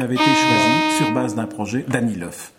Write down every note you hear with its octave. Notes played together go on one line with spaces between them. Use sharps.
D#4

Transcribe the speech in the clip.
avait été choisi sur base d'un projet, Danilov.